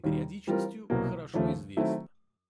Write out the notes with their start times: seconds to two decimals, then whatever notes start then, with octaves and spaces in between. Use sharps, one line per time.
0.04 D#2 D#3 G3
0.47 E3 G3 C4 F4 A#4
0.90 C2 B2 F#3 A#3
1.34 D#2 C#3 F3 A3
1.77 D#3 F#3 A3 C4 E4